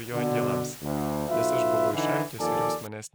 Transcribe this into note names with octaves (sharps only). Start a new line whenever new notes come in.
B2 D3
D2
B1 F4 B4 E5
D3 E3 D#4
D#2 F3 A4 D5 G#5 A5